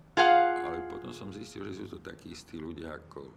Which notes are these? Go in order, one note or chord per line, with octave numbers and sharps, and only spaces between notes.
F4 G#4 F5 F#5